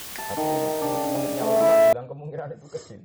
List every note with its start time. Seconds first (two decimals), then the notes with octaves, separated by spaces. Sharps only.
0.18 A5
0.37 D#3
0.65 G5
0.82 D4
0.94 C#3
1.15 G#5
1.41 A3
1.60 E4